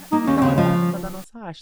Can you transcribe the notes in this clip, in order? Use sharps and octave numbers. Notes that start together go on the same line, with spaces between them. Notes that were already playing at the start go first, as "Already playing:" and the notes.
A#3 D#4
D#2 C#4
C#4
C#3 C4
F3 G#3